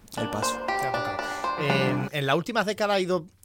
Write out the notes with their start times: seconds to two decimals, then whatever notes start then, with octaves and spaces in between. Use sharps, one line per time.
0.17 A#3 D4
0.42 C5
0.68 G4
0.94 D4
1.19 D4
1.44 C5
1.58 F3
1.69 G3 D4
1.85 D3